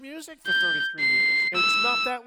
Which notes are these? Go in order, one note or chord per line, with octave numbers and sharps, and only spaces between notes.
G6
C7
E6